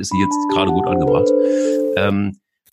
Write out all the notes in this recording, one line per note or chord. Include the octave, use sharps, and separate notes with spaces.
D4 B5
D4 A5
G4 A5
G4 F#5
D4 C5
A4 B4
D4 C5
D4 C5
A4
A4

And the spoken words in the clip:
ist sie jetzt gerade gut angebracht. Ähm,